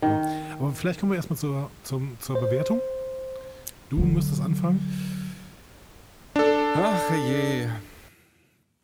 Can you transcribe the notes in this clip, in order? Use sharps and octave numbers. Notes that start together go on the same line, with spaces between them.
D#3
C5
D3 F#3
D4 A4